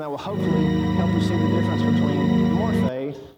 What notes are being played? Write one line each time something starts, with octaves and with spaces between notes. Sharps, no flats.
D#2 G#2 F#3 A#3 B5 A#6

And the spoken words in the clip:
that will hopefully help you see the difference between morphe